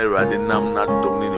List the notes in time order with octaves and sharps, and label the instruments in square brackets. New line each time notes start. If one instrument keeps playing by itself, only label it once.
[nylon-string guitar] C#3 G#3 F4 C#5 [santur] A#3
[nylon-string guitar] C#3 G#3 F4 C#5
[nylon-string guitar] C#3 G#3 F4 C#5 [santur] C#4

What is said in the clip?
awurade nam n'adom ne ne